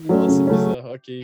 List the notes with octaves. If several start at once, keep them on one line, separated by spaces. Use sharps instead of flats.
F#3 A3 C#4
C#3
F#3 A3 C#4